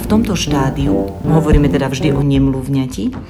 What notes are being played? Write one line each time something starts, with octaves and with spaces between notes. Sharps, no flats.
G2
D3 G3
G2
D3 G3
F2
C#3 F#3